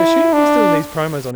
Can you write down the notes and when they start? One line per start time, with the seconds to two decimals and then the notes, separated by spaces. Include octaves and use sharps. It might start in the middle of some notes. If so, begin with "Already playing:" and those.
Already playing: E4
0.33 D4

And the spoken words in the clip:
assume he's doing these promos on